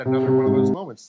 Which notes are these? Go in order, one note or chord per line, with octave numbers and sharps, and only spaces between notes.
C3
C3
G#2